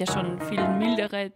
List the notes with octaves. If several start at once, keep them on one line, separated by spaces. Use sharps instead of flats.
C#2 F#2 D#3 F#3 F#4 G#5
D#3 D#4
F#2 A3 D#4 F4
E4 A4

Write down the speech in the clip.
ja schon viel mildere